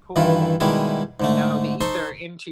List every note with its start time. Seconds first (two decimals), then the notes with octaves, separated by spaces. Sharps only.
0.16 G2 D#3 E3 E4 F4
0.60 B2 D#3 G3 G#3 E4 G#4
1.20 G#2 D3 A3
1.81 D#4 A4 C5 C6 C#6